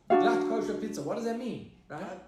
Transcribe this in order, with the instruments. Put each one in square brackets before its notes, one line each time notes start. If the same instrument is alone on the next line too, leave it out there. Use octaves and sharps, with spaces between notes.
[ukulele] D4 F4 F#4 F5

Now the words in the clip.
glatt kosher pizza. What does that mean, right?